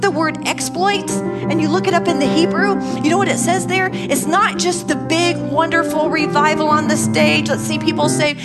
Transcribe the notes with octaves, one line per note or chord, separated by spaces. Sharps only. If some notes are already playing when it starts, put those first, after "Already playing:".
C4
D#4
C4
C4
G3
D#4
G3
F4
G3
G3
G3
G3
C4
G3
G3
C4
C4
A#2
A#2
C4
C4
F3
F3
G3
G3
G3
G3
F4
G3
C4
C4
D4
D4
G4
D4
G4
F3
G4
A3
D#4
A2
A2
A2
A2
A2
A2
D#4
F3
C3